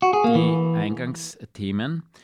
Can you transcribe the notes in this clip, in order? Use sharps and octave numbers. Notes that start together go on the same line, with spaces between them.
F#4
G#4
A#3
E3